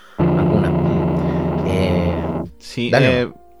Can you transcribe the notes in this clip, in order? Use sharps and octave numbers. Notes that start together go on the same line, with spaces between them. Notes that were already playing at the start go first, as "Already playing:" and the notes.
E2 D3 F3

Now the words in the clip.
algunas. Mm. Eh, Sí, Dale, eh,